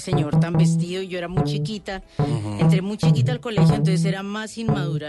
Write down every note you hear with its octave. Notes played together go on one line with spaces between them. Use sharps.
D3
E3
E3
D3
D3
E3
E3
D3
B2
D3
E3
D3
E3
D3